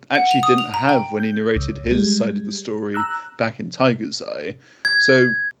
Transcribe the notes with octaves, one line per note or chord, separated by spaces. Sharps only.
F#5
F7
D#6
F7
A#5
G5
G6
C#2
G3 G#3
A#5 E6 F#6
G#6